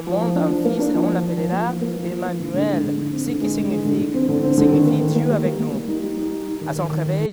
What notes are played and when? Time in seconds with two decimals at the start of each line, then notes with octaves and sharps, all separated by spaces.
0.07 F3
0.21 F3
0.36 D4
0.50 F3
0.65 A#3
0.79 D4
0.94 F3
1.09 F3
1.23 F3
1.38 F3
1.52 A#3
1.67 F3
1.81 A#3
1.96 F3
2.11 F3
2.25 A#3
2.40 D3
2.54 D3
2.68 G#3
2.83 D3
2.97 D3
3.12 C4
3.27 D3
3.41 G#3
3.56 D3
3.70 G#3
3.85 D3
3.99 D3
4.14 C4
4.29 D3
4.43 C4
4.58 D3
4.72 D#3
4.87 A#3
5.01 D#3
5.15 A#3
5.30 G3
5.44 A#3
5.59 A#3
5.73 G3
5.88 D#4
6.03 G3
6.17 D#4
6.32 G3
6.47 D#4
6.61 D#3
6.75 D#3
6.90 D#3
7.05 D#3